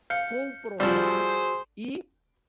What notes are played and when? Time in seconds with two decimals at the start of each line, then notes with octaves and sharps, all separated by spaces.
0.10 F5 G6 C#7
0.80 F3 G3 F#4 G#4 C5 E6